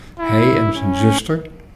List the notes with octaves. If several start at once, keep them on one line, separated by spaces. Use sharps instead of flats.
E4
C#4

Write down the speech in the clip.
Hij en zijn zuster,